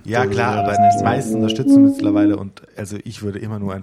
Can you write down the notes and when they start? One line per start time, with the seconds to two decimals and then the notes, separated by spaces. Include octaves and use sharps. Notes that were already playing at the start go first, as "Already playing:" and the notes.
0.17 G4
0.57 F5
0.93 G1
1.25 A2
1.66 C#4
1.99 D#4